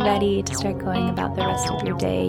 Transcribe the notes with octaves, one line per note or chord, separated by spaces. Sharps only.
B3
C#3 C4
C3
C#3
C3
A#3
C#3
D#3 B3
E3
F3